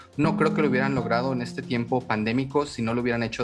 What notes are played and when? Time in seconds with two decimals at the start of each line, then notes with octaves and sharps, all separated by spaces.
0.24 E3 G#3
0.97 F3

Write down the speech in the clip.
no creo que lo hubieran logrado en este tiempo pandémico si no lo hubieran hecho